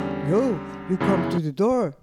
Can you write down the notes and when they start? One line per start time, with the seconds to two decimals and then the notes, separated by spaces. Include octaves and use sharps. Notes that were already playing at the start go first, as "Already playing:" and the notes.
Already playing: E2 D3 G3 C#4
1.00 F#2 C#3 E3 B3 E4